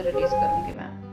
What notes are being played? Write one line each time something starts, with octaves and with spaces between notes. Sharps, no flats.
C5
G#4
C5
G#5